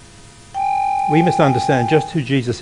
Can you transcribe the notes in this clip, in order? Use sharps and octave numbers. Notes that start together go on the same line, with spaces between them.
G5 G#5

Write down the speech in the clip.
We must understand just who Jesus